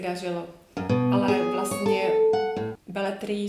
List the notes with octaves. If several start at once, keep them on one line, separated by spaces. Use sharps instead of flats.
F#2
B2
G#4
C#5
A4
F#5
A2